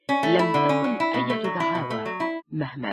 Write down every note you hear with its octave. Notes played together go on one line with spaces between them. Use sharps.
C#4
A3
E4
D3
C#4
F#3
E4
B2
A3
F#3
E4
B2
A3
F#3
E4